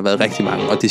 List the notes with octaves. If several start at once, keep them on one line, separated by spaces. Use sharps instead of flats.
C2
A#4 D#5 F5 A5
F#2 C3 E3 G#3 D4
G3 A3 A#3 C4 F#4 G#4